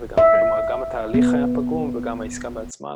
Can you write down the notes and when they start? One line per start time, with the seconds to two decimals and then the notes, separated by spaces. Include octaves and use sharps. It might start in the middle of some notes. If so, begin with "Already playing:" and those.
0.18 E5
1.14 B3